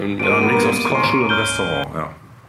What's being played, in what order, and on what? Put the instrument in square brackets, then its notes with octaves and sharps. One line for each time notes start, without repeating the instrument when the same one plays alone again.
[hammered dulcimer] A#2 F3 [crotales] D7 D#7
[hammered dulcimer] A#3 B3
C#4 A#5 C6
[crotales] F6 G6 G7